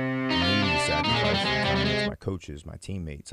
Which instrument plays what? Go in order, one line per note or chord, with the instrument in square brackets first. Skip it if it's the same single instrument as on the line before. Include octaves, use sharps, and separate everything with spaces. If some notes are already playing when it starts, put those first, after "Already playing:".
Already playing: [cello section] C3
[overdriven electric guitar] D#4
F4
D4
[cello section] A#2 [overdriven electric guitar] D#4
[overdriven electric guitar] G#3
G#3
G3
[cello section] C3 [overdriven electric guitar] G#3
[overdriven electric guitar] G3
G3
G#3